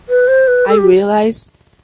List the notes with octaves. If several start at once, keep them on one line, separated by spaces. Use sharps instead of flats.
B4
C5
B4
A4
G4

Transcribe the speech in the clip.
i realized